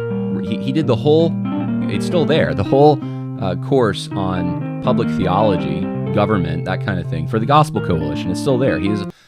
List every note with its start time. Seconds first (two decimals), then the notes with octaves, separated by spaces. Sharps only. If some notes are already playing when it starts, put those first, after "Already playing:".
Already playing: A#2 A#4
0.10 G3
0.47 G3
0.83 A#2
1.20 G3
1.45 C4
1.52 D4
1.57 A#2 C4
1.68 A#3
1.82 C4
1.93 G3 A#3
2.11 A3
2.29 C3 A#3
2.48 C4
2.65 C3 D#4
3.02 C3 C4
3.40 C3
3.76 D#3
4.11 C3 D#4
4.36 D4
4.48 D#3
4.61 C4
4.84 D#3 A3
5.03 A#3
5.22 D#3 C4
5.40 D4
5.58 G3 C4
5.83 C4
5.94 C3
6.06 A4
6.31 C3
6.68 C3
7.04 C3
7.40 D#3
7.76 A2 A#4
7.94 D#4
8.01 D4
8.13 A2
8.25 D4
8.50 F3 D4
8.68 D#4
8.86 F3 F4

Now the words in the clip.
He he did the whole. It's still there. The whole uh, course on public theology, government, that kind of thing for the Gospel Coalition. It's still there. He's